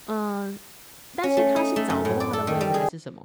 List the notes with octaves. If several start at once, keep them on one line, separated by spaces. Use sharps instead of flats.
C#4
A3
D#4
A3
F#2
A2
D5
A4
D#3
G3
G#4